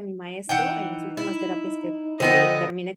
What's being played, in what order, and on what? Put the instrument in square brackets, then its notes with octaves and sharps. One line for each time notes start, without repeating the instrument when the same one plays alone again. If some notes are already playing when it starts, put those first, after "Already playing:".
[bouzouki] E3 F#5 G5 [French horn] D#4
[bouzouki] E4
[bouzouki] D3 B3 D#4 [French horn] F3 [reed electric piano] C5 G5 [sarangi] D#5